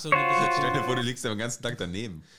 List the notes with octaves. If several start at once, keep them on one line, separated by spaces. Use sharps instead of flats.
F4 F#4 C5 C#5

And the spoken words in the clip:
sondern bist ja Stell dir vor, du liegst den ganzen Tag daneben.